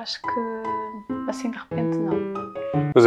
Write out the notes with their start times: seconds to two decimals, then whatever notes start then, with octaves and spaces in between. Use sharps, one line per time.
0.24 B5
0.65 B5
1.09 C4
1.71 E3
2.11 G3
2.35 D#6
2.55 C#5
2.73 D3